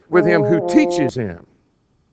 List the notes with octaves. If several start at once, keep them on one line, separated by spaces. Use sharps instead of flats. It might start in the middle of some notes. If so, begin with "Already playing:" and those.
G#3
F3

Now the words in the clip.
with him who teaches him.